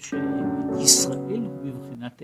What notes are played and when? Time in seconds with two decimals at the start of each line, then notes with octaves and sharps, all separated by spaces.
0.12 G2 D3 F#3 A3 C#4 D4
0.40 F#2 D3 A3 D4
0.68 B2 F#3 A3
0.97 C#3 F#3 B3